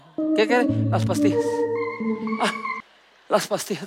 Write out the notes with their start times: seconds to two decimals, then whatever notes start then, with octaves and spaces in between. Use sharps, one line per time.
0.18 D#4
0.49 C#4
0.69 A2
1.15 D4
1.32 A#4
1.75 C6
2.00 A3
2.27 C#6
2.65 C6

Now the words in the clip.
¿qué quiere? Las pastillas las pastillas.